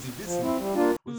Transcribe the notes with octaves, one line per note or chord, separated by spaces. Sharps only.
F3
C4 E4
G3
A#3 D4 F4